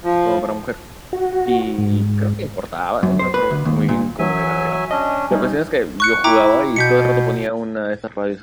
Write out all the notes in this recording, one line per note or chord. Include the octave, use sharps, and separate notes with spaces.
F3
F#4
G#2
F#2
C5
B4
D2
D#2
A#2
E3 F#3 E5 G#5
C#4 D4 D#5
G3 C#4 D#4 E4
C#6 F#6 C#7
E4 G5 A#5 D6
B2 G6 B6 C#7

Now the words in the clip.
como para mujer. Y creo que importaba, no me acuerdo muy bien cómo era, digamos. La cuestión es que yo jugaba y todo el rato ponía una de esas radios